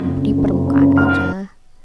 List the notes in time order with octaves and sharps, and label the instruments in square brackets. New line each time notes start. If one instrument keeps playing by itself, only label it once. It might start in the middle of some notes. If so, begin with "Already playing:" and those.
Already playing: [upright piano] F#1 F2
C#3
F#1
F2
F#1
C#3
F#1
D#2 F6